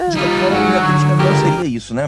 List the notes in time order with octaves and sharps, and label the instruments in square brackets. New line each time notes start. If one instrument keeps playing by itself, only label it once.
[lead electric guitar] G3 F4 [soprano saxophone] D#4
[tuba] G#2 [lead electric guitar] F#3 [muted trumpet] C#4 [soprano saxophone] F#4
[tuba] D3 [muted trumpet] C#5
[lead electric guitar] C#2 [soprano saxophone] G4 [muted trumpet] A#4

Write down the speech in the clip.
De qualquer forma, minha crítica não seria isso, né?